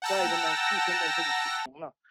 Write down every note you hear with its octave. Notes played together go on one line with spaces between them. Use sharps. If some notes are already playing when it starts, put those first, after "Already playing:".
F#5 G5 A5 A#5 E6 A#6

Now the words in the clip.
再一个呢，自身的这个水平呢，